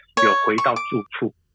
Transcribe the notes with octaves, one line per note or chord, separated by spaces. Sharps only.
C#5
C#6
D6